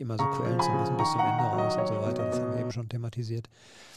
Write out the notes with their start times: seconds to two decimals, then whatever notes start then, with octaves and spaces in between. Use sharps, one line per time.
0.19 C#3 A#5 C#6
0.46 F3
0.59 G#5 B5
0.73 C#3
0.99 D#3 A#5 C#6
1.18 F#5 A#5
1.25 D#3
1.38 F#5 A#5
1.53 F#3
1.58 D#5
1.78 F#3 C#5
2.05 B2
2.19 D#5
2.32 B2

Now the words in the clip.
immer so quälen zu müssen bis zum Ende raus und so weiter. Das haben wir eben schon thematisiert.